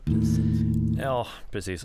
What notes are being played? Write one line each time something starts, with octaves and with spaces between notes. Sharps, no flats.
D#2 A2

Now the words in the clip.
är priset. Ja, precis.